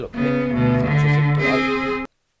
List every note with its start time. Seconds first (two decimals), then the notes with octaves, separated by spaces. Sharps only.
0.14 C#3 B3
0.54 D2 B2
0.84 D3
1.39 C4 G#4